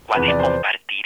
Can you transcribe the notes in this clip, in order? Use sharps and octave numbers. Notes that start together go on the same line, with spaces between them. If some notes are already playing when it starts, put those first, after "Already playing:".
E2 C3 F3 B4
D5
C5